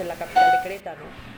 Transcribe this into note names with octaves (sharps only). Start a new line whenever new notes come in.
F#5